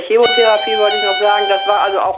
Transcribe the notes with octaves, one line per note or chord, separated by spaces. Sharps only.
F#5
G5
F#5
G5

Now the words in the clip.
Chemotherapie wollte ich noch sagen, das war also auch